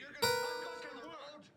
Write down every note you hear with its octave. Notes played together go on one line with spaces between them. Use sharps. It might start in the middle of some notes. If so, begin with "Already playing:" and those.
A#4 B4